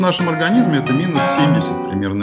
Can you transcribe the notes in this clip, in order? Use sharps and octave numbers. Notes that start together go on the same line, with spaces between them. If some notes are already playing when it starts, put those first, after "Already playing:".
F4 A#4
D#3 F#3 D4
D#5
F#3 C#4 C5 D#5 F5 G#5
E3 B3 A#4
F#4 G4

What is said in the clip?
нашем организме это минус 70 примерно